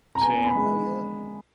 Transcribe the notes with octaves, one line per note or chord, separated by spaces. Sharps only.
A#5
B3 G#5
B5
G#3